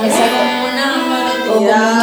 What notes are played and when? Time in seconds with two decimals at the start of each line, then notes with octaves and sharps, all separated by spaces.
0.12 B3 D5 G5 A5
0.92 E4
1.27 C5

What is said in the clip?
Exacto. como una utilidad.